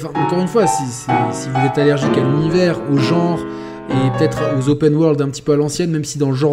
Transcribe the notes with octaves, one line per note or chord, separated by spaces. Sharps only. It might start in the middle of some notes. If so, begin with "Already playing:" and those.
D3 F#3 G#5 A#5
G5 A5
C3 D#3 F#3 F#5 G#5
F#5 G#5
D5 E5
A2 F3 G#3 C5 D5
C#5
C3 E3 G#3
B2 G3 C5
C#5
C#5 D#5